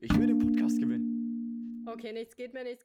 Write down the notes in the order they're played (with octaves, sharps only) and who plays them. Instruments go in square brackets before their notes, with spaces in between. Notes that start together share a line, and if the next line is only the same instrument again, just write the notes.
[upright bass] A#3 D4